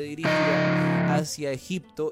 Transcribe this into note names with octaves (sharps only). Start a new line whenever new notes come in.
C#3 F3 D#4 D#5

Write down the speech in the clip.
dirigía hacia Egipto.